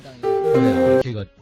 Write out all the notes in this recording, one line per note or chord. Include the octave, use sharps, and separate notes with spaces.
G4 A4
A#4
C4
C5
C3